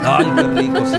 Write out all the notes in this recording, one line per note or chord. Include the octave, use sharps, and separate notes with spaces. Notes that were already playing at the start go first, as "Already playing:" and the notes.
Already playing: E3
C3 B4
C4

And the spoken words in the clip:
Ay, qué rico, si